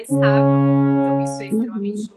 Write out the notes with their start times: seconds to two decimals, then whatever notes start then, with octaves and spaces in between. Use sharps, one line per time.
0.12 C#3 C#4